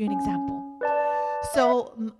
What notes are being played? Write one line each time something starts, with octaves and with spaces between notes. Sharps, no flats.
C#4
B4 D5 A5
E5 F#5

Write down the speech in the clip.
you an example. So